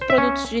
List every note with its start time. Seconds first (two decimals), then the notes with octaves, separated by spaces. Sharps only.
0.01 C5
0.10 E5
0.18 C#4